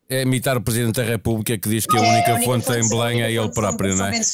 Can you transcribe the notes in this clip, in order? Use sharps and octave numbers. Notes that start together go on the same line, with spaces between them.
D#6
F#5
F5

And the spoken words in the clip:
É imitar o Presidente da República que diz que, que a, única é a única fonte, fonte em Belém é ele próprio, não é?